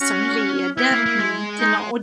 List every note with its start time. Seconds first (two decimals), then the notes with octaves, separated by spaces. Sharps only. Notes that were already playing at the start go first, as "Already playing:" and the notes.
Already playing: C#4 F#4
0.77 B3 E4
0.92 A#3
1.06 A#3
1.19 G#3
1.60 D#4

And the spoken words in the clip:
som leder Mm. till något. Och